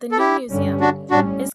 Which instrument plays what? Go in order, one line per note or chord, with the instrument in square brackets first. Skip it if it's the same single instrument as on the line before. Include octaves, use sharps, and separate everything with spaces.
[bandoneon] A4
E4 G4
[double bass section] G2 D3 G3 C#4
[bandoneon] D4 F#4
[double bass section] A2 G3 C#4 [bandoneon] D4 F#4